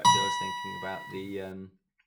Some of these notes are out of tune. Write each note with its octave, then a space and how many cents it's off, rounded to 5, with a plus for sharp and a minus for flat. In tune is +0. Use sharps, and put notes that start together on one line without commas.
B5 -25